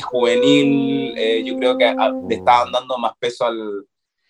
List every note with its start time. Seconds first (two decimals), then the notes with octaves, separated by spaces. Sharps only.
0.11 B4
0.62 A#3
1.23 C4
2.21 F#2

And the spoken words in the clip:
juvenil, eh, yo creo que ah, le estaban dando más peso al,